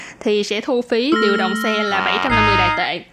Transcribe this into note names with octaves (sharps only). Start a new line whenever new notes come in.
A3 A4 C6 E6 F6 A#6
F#2 F#5
G#1 G#2 D#4 G#6 C7